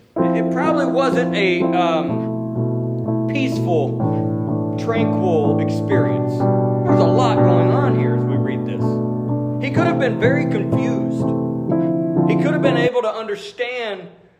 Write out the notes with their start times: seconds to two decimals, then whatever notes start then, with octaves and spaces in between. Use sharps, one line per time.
0.16 F3 C4 E4
0.64 F3 C4 E4
1.12 F3 C4 E4
1.60 F3 C4 E4
2.08 B2 A3 E4
2.55 B2 A3 E4
3.04 B2 A3 E4
3.52 B2 A3 E4
4.00 A2 E3 A3 D4
4.48 A2 E3 A3 D4
4.95 A2 E3 A3 D4
5.44 A2 E3 A3 D4
5.91 B2 G3 D4
6.40 B2 G3 D4
6.88 B2 G3 D4
7.36 B2 G3 D4
7.84 B2 A3 D4
8.32 B2 A3 D4
8.80 B2 A3 D4
9.28 B2 A3 D4
9.76 C3 E3 A3 C4 E4
10.24 C3 E3 A3 C4 E4
10.72 C3 E3 A3 C4 E4
11.20 C3 E3 A3 C4 E4
11.68 D3 F3 C4 E4
12.16 D3 F3 C4 E4
12.64 D3 F3 C4 E4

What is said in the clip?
It, it probably wasn't a um, peaceful, tranquil experience. There was a lot going on here as we read this. He could have been very confused. He could have been able to understand,